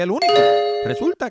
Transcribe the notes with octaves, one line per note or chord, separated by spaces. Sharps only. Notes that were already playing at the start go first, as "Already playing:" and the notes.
F5
G#4
D5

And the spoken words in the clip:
el único. Resulta